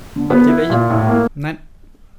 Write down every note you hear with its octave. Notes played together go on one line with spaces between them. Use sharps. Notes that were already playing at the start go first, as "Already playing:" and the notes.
D3
B3
E4
A#2
A2
A#3